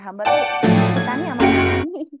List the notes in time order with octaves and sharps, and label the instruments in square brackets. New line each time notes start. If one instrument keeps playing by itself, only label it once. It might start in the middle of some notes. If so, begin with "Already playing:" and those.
[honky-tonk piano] D5 F#5 G5 A5
A2 F3 F#3 A3
G#6
F#1 F#2 F#4 G5 C#7